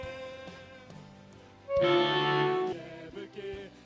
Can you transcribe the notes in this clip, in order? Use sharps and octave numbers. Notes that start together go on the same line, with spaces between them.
C#5
D2 F4 A4
F#4